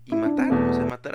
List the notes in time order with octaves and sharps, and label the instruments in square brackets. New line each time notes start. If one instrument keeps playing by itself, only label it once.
[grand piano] E4
D4
C4
[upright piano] E2 B2 A3 [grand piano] B3